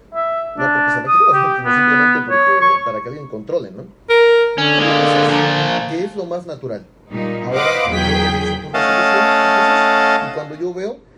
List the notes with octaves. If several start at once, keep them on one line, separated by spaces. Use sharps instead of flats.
E5
D4
D#6
G4
B3
C#5
C#6
A#4
D3 C#4
G#3 A#3
A#2 F3
A#2 G3 D#4
B4 C5 D#5 F5 F#5 D6
E2 A#2 F#3 G#4 G5 B6
A3 C#4 D#5 F5 F#5 A5